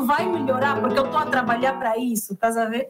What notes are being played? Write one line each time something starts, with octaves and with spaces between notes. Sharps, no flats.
F#3 A3
A2
A2
F#3 A3
G#2 A3
G#2 B3
E3 B3
E3
B3
E3
F#3 C#4
F#3